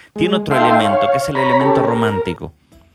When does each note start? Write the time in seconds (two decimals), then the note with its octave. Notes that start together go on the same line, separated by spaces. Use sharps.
0.16 G#3
0.51 D#4 A4 E5 F5 G5 C6
0.80 C#5 F5
1.35 C#5 A#5 B5
1.61 C#4 G4 A4
1.85 A#4